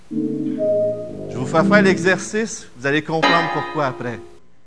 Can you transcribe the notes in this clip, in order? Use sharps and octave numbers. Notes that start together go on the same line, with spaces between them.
D3 A3 A#3 C4 D#4
A#1 G#4 D#5
G1
A2 C3 E3 G3
F4 G#4 G5 A#5 B5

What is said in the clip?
vous fais faire l'exercice, vous allez comprendre pourquoi après.